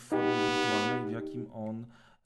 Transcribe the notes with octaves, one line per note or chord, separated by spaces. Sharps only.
B3 D#4 G4